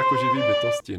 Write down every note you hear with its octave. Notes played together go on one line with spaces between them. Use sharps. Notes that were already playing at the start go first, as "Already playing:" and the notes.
Already playing: C5
D5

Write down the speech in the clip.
jako živý bytosti,